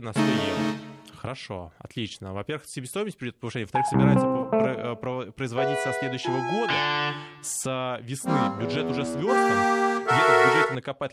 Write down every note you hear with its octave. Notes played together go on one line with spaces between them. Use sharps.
C#3 A3 D#4
G#5
C2
C4
A3
G#4 B4 E5 F#5
F4 E5 G#5 A5
D3
G3 A#3 C4
E2
A#3 G4
F#4 A4 A#4 E5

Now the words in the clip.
на 100 евро. Хорошо, отлично. Во-первых, себестоимость придет повышение. Во-вторых, собираются э, производить со следующего года, с весны. Бюджет уже сверстан. Где-то в бюджете накопать